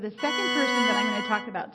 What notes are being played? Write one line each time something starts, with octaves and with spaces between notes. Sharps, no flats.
B3 B5 C#6 F#6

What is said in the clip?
the second person that I'm going to talk about